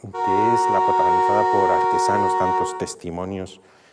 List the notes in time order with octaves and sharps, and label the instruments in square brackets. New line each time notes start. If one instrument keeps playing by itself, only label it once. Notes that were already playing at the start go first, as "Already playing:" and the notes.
[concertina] F#4 A#4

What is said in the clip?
que es la protagonizada por artesanos, tantos testimonios